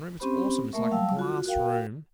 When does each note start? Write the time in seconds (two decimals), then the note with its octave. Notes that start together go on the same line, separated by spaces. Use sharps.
0.20 C4 C#4 G4 C5 B5
0.73 A3 A#3 A#4 E5 C#6
0.91 F#3 G3 F5 G5 A5 E6
1.17 F4 F#4
1.46 F#4 A#4 F5 G5